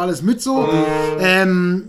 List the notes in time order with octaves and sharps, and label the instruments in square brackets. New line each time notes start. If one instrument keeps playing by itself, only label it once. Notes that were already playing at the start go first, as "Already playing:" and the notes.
[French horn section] D#3 [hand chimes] A4 A#5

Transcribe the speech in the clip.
alles mit so. Mhm. Ähm,